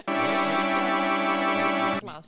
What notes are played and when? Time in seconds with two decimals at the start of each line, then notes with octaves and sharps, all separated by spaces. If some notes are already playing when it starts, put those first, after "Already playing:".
0.08 G3 C#4 D4 E4